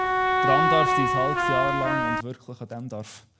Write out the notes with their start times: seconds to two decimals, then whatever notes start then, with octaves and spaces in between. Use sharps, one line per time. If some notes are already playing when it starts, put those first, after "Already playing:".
Already playing: F#4
0.86 F#4
1.35 F4
1.84 D#4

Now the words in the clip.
dran darf sein, ein halbes Jahr lang und wirklich an dem darf,